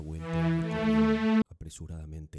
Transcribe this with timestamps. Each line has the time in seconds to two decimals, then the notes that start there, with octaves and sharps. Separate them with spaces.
0.17 E3
0.60 A3